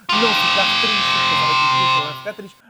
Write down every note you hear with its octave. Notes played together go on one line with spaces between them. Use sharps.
F4 G4